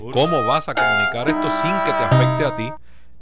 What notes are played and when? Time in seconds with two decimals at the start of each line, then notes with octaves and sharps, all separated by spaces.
0.24 D#5
0.77 C3 G#4 F5 F#5
1.28 G3 D#4 E4
2.11 C3 D#4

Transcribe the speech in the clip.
cómo vas a comunicar esto sin que te afecte a ti,